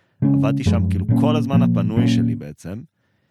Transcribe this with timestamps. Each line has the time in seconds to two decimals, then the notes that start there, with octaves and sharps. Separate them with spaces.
0.22 C#3 G#3 C#4
0.66 F#2 F3 G#3
1.08 A#2 F#3 A#3 C#4
1.53 A#2 F3 B3
1.97 A#2 F#3 A#3 C#4